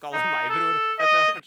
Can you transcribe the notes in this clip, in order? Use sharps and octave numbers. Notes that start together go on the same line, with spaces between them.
D#4
A4
D#5